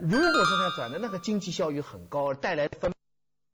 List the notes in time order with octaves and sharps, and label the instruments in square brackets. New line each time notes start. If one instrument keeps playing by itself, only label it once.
[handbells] G6
F6
D#6
D6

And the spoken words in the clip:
如果说他转的，那个经济效益很高，带来分